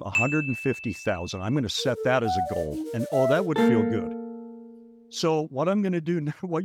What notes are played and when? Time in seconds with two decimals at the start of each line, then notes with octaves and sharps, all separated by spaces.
0.15 E7
1.79 A#4
1.96 A4
2.25 F#5
2.45 D5
2.72 D#4
2.85 A#4
2.99 D5
3.11 E5
3.35 A4
3.56 A#3 A4